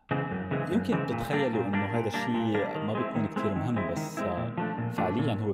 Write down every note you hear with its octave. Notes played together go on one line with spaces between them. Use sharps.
C#3 E3 G#3 C4
F#2
C#3 E3 G#3 C4
F#2
C#3 E3 G#3 C4
A#2
G3 A#3 D4
A#2
G3 A#3 D4
A#2
G3 A#3 D4
A#2
G3 A#3 D4
D#3
G#3 C4 E4
D#3
G#3 C4 E4
D#3
G#3 C4 E4
D#3
G#3 C4 E4
A#2
F3 A3 D4
A#2
F3 A3 D4
A#2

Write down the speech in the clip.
يمكن بتتخيلوا إنه هذا الشيء ما بيكون كتير مهم بس فعليا هو